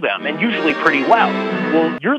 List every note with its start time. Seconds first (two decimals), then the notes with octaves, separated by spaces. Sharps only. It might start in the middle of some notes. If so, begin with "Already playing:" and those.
0.15 E3 G3 A#3 D#4 G#4
0.48 A#3 D#4 G4 A#4 C#5
0.82 C4 F4 A#4 C#5
1.15 G3 C4 E4 A4
1.49 D#3 F#3 B3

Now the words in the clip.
them and usually pretty well. Well, you're